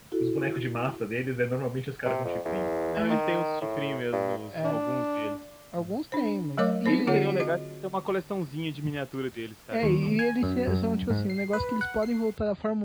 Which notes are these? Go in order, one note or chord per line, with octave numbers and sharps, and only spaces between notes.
E4 F#4 A4
C3
F2
E2
D#3
A2
G2
D4
D4 C5
F#3 A3 A#4 C#5 D#5 D6
C4 D#4 C5
D3 F4 G#4 C#5 F#5
F#4 D#5
D#2
G#5
F#2
F#2
G#2
C7
B4
F#5
C7